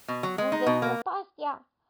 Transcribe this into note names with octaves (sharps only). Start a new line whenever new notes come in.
B2
F#3
G#3
D#4
B2
A#3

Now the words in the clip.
Nu vezi prăpastia?